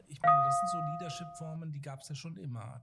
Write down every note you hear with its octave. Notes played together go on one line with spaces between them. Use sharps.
F5 D#6